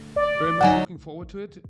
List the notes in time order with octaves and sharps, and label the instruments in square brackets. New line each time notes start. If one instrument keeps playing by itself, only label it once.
[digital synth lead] D5
[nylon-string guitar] D3 F#3 D#4 [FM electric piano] F#5 G#5